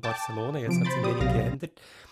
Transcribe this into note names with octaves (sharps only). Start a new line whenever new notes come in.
G5 A5 D6
C3 F3 D7
C5 B5 C6 A6
G4 D5 D#6
B1 C3 F5 A#6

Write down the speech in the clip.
Barcelona. Jetzt hat es ein wenig geändert.